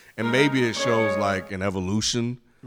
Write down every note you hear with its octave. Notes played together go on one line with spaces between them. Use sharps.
G#3 D#4 A#4
G#3 C#4 C#5